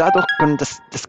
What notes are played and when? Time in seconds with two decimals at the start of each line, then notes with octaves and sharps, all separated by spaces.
0.07 G5
0.18 F6
0.29 G#6
0.40 A#5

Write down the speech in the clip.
dadurch können das, das